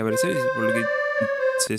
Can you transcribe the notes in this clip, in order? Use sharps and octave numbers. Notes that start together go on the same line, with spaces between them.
C5
C5
C#5
D5
C#5
C5